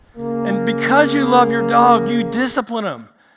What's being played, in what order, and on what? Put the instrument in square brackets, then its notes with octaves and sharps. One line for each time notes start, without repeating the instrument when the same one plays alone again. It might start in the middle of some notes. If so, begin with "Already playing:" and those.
[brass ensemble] C#3 A#3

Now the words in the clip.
And because you love your dog, you discipline them,